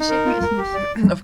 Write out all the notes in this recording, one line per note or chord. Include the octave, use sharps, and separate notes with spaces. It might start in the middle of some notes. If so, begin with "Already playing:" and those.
Already playing: D#4
A#4
F4
A#4
G4
D5